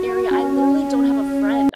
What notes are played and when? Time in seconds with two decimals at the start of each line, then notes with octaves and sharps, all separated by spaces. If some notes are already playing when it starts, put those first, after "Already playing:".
Already playing: F#4
0.31 C#4